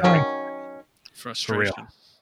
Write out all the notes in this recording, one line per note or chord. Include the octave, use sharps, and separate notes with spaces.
D#3 F#3 C#4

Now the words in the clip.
Frustrating times. Frustration.